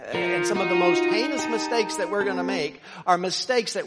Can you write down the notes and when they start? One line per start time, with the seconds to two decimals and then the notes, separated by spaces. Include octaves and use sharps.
0.15 F3 A#4 A#5
0.56 D#4 F4 F#4
1.39 G4 A5
2.21 C4 A4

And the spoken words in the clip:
And some of the most heinous mistakes that we're going to make are mistakes that